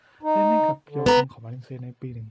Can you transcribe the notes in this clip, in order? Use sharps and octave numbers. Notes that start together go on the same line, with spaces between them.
D#4
D3
B3 A#5